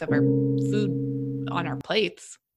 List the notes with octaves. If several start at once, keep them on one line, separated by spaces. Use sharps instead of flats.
C3 G#3 C4 C#4 A4 A#4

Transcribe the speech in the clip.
of our food on our plates